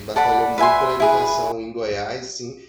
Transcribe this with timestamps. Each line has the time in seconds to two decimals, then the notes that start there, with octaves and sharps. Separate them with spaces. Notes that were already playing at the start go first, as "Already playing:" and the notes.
0.16 A4 D5 F#5 B5
0.58 B4 E5 G#5 C6
1.00 E4 G#4 B4